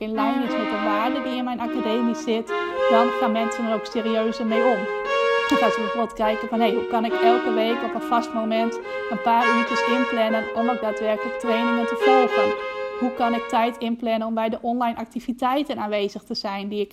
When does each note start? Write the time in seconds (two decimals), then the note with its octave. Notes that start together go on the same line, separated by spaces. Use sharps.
0.17 C#4
0.45 C4 D#4
1.61 D#4 F#4
2.48 F4 G#4
2.77 G#4 C5
3.34 G#4 C5
3.93 A#4 C#5
4.50 G#4 C5
5.08 A#4 C#5
6.23 G#4 C5
6.52 F#4 A#4
7.10 D#4 F#4
7.68 C#4 F4
7.96 D#4 F#4
8.55 F#4 A#4
8.84 G#4 C5
9.41 A#4 C#5
9.70 A#4 C#5
10.28 G#4 C5
10.57 A#4 C#5
10.86 G#4 C5
11.15 G#4 C5
11.43 A#4 C#5
12.01 G#4 C5
12.30 G#4 C5
12.59 G#4 C5
13.17 A#4 C#5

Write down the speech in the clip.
in lijn is met de waarde die in mijn academie zit, dan gaan mensen er ook serieuzer mee om. Dan gaan ze bijvoorbeeld kijken van hey, hoe kan ik elke week op een vast moment een paar uurtjes inplannen om ook daadwerkelijk trainingen te volgen. Hoe kan ik tijd inplannen om bij de online activiteiten aanwezig te zijn die ik